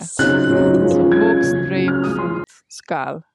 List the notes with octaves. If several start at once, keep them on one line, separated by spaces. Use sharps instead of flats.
C#3 F#3 C4 D#4 F#6
C#3 F#3 C4 D#4
F3 G#3 C#4 F4
F3 G#3 C#4 F4 G#6
C#3 F#3 C#4
C#3 F#3 C#4
F6
C3 F3 G#3 D#6
C6